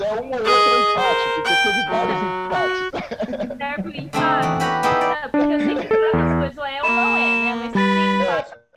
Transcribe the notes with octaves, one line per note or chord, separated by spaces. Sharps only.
G#4 D#5
A#4 C5
G5
F#3
F#4
D3 A3 C4 D#4
E2 F#4
F#4 G4 B4 C#5 A#5 B5
B3 D#4 E4 G4 G#4
D5
D4
A4
E2
A#3 B5 E7
G3 B4 B5 A6